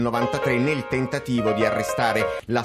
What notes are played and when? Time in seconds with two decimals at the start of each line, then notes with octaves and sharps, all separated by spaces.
0.14 C#5
0.21 G#4 C5
0.37 C5
0.42 A#4 C#5
1.38 D#5
1.47 C#5 F5
1.60 C5 D#5
1.74 C#5 F5
1.89 C5 D#5
1.99 C#5 F5
2.09 C5 D#5
2.20 A#4 C#5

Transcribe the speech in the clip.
93, nel tentativo di arrestare la